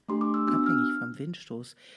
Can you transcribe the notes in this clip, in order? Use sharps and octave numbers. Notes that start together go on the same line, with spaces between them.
A3 D4 G4 C6
D6
E6
B3 D4 F#4 E6
F6